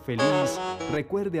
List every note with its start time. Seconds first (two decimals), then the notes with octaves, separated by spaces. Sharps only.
0.19 G#3 C#5
0.31 F#3
0.43 E3
0.56 F#3
0.80 E3